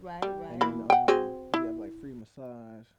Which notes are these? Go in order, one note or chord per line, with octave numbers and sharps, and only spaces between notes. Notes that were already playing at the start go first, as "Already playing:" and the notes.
G3
E3 A#3 B5
F#5 G5
C4 F#4 G#4
E4